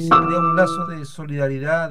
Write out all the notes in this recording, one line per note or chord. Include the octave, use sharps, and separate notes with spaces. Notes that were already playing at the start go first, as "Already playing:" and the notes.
Already playing: E3
D6 E6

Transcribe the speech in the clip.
se crea un lazo de solidaridad,